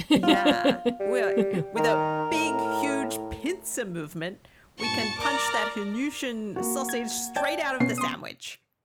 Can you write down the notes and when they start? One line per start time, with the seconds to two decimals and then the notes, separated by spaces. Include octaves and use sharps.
0.23 F4
0.99 G3
1.76 D#3 A#4
2.33 A2
4.79 G2 A#2 A5 C#6
5.18 A#4 D5 A#5 D6
6.56 A#3 F#4
6.89 G#6
7.36 D5 G5 A5 G#6
7.80 B2 B3 C#4 C7
7.98 C6 D#6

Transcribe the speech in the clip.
Yeah. well, with a big, huge pincer movement, we can punch that Hernician sausage straight out of the sandwich.